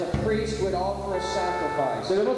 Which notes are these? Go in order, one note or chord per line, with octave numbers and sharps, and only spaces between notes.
C#2 C3
A4